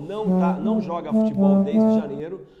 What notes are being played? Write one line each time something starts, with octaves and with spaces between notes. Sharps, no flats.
F#3
A3
A3
G3
A3